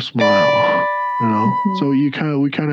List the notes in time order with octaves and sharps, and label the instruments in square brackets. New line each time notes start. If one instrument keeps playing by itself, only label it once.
[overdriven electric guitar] D5 [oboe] B5